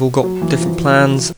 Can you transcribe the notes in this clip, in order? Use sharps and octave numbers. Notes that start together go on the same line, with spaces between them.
F#3
E3
F3